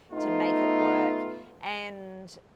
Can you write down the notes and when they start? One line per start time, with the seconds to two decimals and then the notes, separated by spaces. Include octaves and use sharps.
0.12 A3 B3 D#4 F4